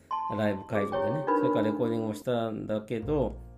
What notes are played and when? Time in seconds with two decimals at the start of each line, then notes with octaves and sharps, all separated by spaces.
0.11 A5 C6
0.75 G#4
0.92 E4 G4 C#5 G5
1.27 D4 D#4 F4 A#4 B4 B5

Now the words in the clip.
ライブ会場でねそれからレコーディングをしたんだけど